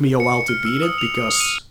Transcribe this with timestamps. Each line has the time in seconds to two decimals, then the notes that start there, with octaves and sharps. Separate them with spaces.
0.20 C#7
0.48 F6
0.65 E6
0.82 D#6
0.98 F7
1.40 D#7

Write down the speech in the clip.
me a while to beat it because,